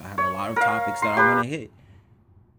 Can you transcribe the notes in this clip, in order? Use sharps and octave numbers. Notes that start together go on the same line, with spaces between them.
C#5
A#4 F5
C6
G4 B4